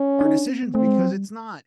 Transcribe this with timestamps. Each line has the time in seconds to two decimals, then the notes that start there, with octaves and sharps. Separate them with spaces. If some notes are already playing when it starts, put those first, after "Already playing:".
Already playing: C#4
0.21 D4
0.25 D#4
0.39 D4
0.50 C4
0.62 B3
0.74 A3 C4
0.87 G#3
0.99 F#3
1.12 G3